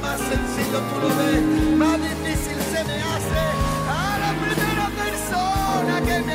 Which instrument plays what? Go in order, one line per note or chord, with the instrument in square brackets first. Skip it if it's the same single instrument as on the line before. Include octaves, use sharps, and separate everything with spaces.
[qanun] B3 G4 G5 A#5
D5 F5 A#5
D#3 C4 D#4
D#4 A4
[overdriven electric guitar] D#2 [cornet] C#5
[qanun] D#3 [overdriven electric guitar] F3 [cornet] E4
[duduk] D3 [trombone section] A#3 [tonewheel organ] B3 C5 [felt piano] C#5 A#5 C6